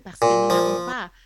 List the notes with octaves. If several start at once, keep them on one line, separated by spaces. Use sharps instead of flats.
A#2
F3